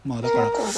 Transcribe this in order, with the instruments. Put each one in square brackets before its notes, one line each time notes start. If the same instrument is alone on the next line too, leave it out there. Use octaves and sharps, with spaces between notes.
[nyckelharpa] A#4